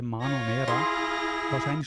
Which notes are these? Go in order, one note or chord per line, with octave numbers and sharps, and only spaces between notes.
F4 C#5 A#6
E4 G#4 C6